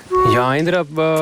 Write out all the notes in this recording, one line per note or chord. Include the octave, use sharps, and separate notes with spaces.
F#4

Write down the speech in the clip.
Jā, Indra,